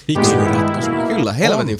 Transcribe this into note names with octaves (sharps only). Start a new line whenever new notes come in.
G2 D#3 G#3 B3 G4
E4
B2 A#3